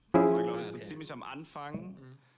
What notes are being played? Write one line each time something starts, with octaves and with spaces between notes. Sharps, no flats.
F3 C#4 E4 G#4 E5